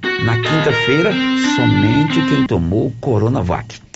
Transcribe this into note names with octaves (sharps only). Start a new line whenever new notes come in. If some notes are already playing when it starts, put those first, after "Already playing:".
F#4
A4 D#5
A#4
C4
D4
C4